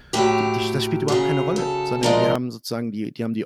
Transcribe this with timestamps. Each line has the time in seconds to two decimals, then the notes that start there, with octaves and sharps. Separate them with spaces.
0.13 A2 F#3 G4
1.08 C#3 F#3 G#4
1.56 A4
2.03 A#2 F3 G#3 A#4